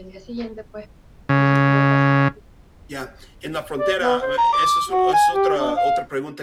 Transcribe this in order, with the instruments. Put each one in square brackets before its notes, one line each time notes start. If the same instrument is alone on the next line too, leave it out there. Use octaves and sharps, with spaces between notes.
[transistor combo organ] C#3
[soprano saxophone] D5
B3
C5
A#5
D6
F#4
G#5
G4
D4
F5